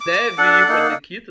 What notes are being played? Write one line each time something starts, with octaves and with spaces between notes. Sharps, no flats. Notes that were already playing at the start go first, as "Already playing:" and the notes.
D6
D4 A4 F#5
A#3 D#4